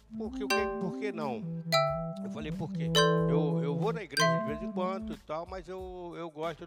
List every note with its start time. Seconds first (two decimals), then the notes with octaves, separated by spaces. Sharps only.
0.10 A3
0.30 C4
0.50 A3 G4 D5 G5 C6 G6
0.70 A3
0.92 C4
1.12 A3
1.42 E3
1.63 E3
1.72 D3 E5 G5 E6
1.93 E3
2.14 G3
2.34 A3
2.46 E3
2.54 G3
2.65 G3
2.74 E3
2.95 A4 D5 C6 G6
4.17 E3 E5 C6 G6
4.38 A3
4.59 A3
4.72 G3
4.85 A3